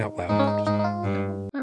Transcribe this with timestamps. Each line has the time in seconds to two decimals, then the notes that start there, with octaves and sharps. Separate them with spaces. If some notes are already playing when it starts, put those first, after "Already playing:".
Already playing: D#4
0.29 G#2 D#4
0.39 C#4
0.47 D#4
0.67 G#2 D#4
0.79 D#4
0.84 F4
1.04 G2